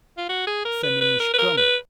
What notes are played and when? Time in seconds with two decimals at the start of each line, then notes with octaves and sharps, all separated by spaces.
0.17 F4
0.29 F#4
0.47 G#4
0.65 A#4
0.83 B4
1.01 B4
1.20 A#4
1.33 B4
1.38 A#4
1.57 B4